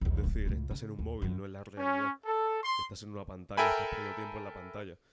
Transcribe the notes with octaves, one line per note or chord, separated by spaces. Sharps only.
A#1 D#2
D1 A#1
C#2 A2
C#3
D#2
F#2 F3
C#4
A4
C6
A4 A#4 E5 G5 G#5 B5